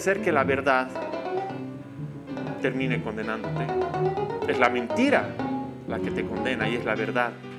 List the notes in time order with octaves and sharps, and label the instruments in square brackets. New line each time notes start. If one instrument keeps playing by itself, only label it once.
[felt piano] A2 A3
A2 A3
F2 F3
C#3
[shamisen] E4
D#4
E4
F#4
G4
[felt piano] C3 [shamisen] D4
[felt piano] C#3
D2 D3
C#3
C3
[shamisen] D4
[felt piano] D3
[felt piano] C#3 [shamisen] C#4
[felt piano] D2 D3
D#2 D#3
F3
E2 E3
C#3
[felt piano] D#2 D#3 [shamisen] E4
[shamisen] F4
[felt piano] E2 E3 [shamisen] F#4
[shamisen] F4
[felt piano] D3
[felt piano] D#2 D#3 [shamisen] F#4
[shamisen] G4
[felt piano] D2 D3 [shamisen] G#4
[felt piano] C#3 [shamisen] A#4
[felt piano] G2 G3 [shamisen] A4
[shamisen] G#4
F#4
E4
[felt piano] G#2 G#3 [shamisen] D#4
[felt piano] A#2 A#3
[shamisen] D4
[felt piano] B2 B3
[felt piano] C3 C4 [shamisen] C#4
[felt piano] C3 C4
F#2 F#3
F#2 F#3
F#2 F#3
[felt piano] G#2 G#3 [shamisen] C#4
[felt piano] D2 D3 [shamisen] C4
[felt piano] C3